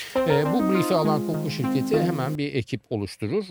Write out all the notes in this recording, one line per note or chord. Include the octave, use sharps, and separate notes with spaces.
C4 C5
A#4
C4 D4
D#4
F4
G#3
D#3
C4
D#3 F4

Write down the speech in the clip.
E, bu brief'i alan koku şirketi hemen bir ekip oluşturur.